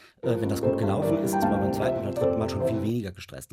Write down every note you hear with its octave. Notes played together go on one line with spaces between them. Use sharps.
F3 A#4
A1
A1 A4 C5
G2
E3 A#4 D5
G3
G5
D2 F5 A5
C3
F3 C5 E5
C4
D5
F2 A4 C5
C3
E3 C5 E5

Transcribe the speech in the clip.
Äh, wenn das gut gelaufen ist, ist man beim zweiten oder dritten Mal schon viel weniger gestresst.